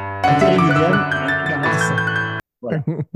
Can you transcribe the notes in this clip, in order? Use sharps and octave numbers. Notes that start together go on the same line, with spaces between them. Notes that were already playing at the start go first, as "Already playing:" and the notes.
Already playing: G2
F#2 D3 F#5
E5
D6
F#6
E6
F#6
G6
A6
A6
A2 E3 A6
G6
G6
F#6
G6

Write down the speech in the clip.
Terry Gilliam. Carras. Voilà.